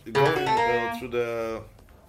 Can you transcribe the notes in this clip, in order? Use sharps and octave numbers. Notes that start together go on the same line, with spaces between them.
C#3
E3
F#4
A3
A#3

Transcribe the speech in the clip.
going uh, through the